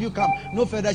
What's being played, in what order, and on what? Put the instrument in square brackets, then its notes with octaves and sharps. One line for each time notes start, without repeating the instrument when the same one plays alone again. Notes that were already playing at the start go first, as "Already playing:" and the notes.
[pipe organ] G5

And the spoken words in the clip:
you come? No further